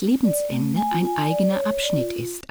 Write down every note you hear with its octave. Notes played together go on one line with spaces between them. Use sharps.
D5
A3
G#5
F4
G#5
D5
C#5
D5
F4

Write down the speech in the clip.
Lebensende ein eigener Abschnitt ist,